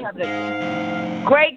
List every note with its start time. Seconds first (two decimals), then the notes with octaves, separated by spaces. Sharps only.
0.23 G#2 G#3 F5
0.61 F2 A2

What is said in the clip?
have a great